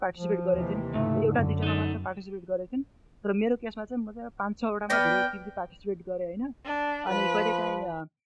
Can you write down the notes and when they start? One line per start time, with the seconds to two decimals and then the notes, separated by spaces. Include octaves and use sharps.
0.18 F3
0.53 D#2 C3 E3
0.93 C#2 G#2 A3
1.28 F#2 D3
1.62 A3 D#4
4.90 B3 D4 D5 G5 F6 A#6
6.65 D4
7.09 F3 B4